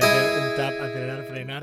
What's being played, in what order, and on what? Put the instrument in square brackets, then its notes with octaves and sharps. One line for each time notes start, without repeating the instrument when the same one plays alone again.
[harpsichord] E4 G#4 D#5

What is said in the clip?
hacer un tap, acelerar, frenar